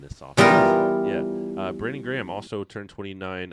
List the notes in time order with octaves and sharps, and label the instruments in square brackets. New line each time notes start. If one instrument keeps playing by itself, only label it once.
[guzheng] E3 G3 B3 F4 A#4